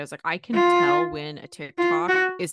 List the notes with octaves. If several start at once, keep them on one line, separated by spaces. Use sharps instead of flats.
F4
F4
F#4